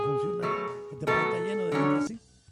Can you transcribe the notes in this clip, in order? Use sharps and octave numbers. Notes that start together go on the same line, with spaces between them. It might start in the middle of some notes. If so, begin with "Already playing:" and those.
Already playing: G#4
B2 F#3 A3
B2 F#3 A3 A4
D3 F#3 C#4